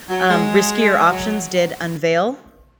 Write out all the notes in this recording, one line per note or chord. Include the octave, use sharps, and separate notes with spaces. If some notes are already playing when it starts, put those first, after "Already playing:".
F#3
G#3
F#3